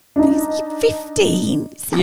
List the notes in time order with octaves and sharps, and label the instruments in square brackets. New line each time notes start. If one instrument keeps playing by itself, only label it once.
[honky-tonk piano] D4 D#4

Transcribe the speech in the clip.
is 15. Sounds